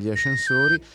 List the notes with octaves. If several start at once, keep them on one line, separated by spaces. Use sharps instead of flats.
A#6
G6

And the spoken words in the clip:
gli ascensori,